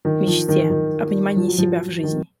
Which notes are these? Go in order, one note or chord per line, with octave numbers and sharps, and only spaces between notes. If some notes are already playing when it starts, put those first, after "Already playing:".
D#3
F3
D#3
D#3
F3
F#3
F3
D#3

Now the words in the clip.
мечте, о понимании себя в жизни?